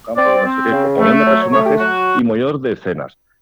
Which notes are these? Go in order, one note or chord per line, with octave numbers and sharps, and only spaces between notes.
C4 D5
C4
C#3
A3
F#3 C#5
C#5
A3 C#5
G4
F#3 F#4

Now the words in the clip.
campo, no sé qué, con millón de personajes y millón de escenas.